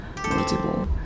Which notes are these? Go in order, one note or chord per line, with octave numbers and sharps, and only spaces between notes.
G4
A4
C5
C4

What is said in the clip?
뭐 이제 뭐